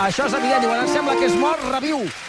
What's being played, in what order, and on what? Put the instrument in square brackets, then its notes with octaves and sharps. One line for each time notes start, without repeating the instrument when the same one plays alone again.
[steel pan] D#4 [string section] G4
[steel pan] D#5
[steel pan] D4 [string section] F4
[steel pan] A#4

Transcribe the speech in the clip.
Això és evident, i quan et sembla que és mort, reviu.